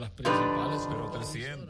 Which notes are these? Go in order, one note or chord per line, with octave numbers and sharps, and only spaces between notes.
D3 F3 D4 D#4 G4 B4